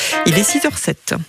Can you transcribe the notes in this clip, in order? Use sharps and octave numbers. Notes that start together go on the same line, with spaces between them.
D#4 F4
A4 C5 E5
F4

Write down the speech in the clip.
Il est 6h07.